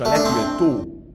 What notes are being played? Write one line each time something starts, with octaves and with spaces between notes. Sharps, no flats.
A3
D4
C4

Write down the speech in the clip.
a letiltó